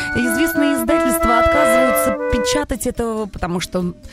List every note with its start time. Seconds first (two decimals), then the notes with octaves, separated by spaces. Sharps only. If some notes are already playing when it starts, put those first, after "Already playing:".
Already playing: D4 F#5 F#6
0.20 E4
0.53 E4
0.87 E4
1.19 E4 E5 E6
1.52 C5
1.85 D4
2.18 B4